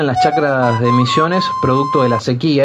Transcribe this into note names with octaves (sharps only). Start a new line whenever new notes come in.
F#5
F#5
G5
B5
C6
D6
C#6
C6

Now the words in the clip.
en las chacras de Misiones producto de la sequía.